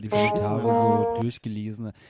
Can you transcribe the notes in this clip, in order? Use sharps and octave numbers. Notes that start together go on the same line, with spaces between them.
G#3
A#3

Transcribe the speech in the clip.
die Kommentare Name so übrigens. durchgelesen hat.